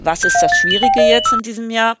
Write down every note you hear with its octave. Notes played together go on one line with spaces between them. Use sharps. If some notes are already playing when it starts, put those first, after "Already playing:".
G6
F5
A6
F#7
G5
D#5
F#7
E6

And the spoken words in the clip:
Was ist das Schwierige jetzt in diesem Jahr?